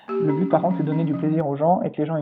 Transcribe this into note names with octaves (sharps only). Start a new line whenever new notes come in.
A#3 G4
C#4
F3
C#4
C#4
F3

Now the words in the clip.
Le but, par contre, c'est donner du plaisir aux gens et que les gens aient